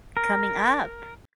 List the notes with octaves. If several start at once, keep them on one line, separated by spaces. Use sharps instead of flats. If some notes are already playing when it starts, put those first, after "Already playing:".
A#4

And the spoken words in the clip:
coming up，